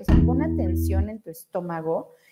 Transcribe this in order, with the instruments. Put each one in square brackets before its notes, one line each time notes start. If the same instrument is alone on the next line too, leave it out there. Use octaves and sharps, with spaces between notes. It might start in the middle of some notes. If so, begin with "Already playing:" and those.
[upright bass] E2 E4